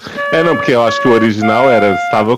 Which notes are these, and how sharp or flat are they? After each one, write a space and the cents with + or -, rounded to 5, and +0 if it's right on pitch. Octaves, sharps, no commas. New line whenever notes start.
D5 -45
C#5 +30
F5 +10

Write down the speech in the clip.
É, não, porque eu acho que o original era estava